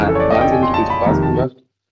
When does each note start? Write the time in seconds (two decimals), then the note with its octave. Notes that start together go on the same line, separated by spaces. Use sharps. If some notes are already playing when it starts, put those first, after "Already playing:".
Already playing: F2 C#3 E3 G#4
0.09 A4
0.15 C#5
0.20 D5
0.30 D#5
0.41 G5
0.52 G#5
0.63 C6
0.74 A5
0.90 B5
1.06 F2 C3 D#3 A#5
1.22 A5